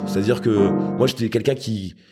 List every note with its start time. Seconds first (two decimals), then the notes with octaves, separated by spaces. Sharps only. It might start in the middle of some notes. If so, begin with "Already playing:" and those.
Already playing: G2 D3 F3 A#3
0.56 G2 D3 F3 A#3 D#4